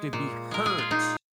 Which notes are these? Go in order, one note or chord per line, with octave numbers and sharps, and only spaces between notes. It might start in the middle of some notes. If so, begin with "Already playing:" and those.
Already playing: G#3
A#2
G#3 A#4
G#4
F4
A#2 D#4